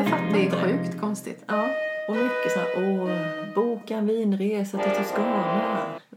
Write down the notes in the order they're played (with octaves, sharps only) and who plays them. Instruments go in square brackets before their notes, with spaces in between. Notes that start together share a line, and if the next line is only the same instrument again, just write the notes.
[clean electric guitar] C3 F3 G#3 D#4 F4
[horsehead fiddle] D#5
B4 D#5
D#4 D#5
[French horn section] C3 F3 G3 A#3 D4 G#4
A#2 D#3 E3 G#3 C4